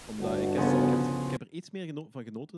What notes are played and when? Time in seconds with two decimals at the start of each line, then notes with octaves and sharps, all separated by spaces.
0.20 G1 D4 F#4
0.57 C#3 F3 B3